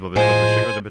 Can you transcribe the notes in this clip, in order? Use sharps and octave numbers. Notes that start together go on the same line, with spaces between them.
A2 F3 G#3 C5 G#5